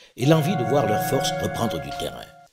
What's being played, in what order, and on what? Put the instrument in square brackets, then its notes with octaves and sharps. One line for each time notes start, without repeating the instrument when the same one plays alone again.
[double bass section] B2 D#3 F3 [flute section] C#5 F#5 [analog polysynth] F5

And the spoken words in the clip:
et l'envie de voir leurs forces reprendre du terrain.